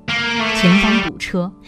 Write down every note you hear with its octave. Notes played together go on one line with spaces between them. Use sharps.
A#3
A3
G3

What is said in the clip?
前方堵车，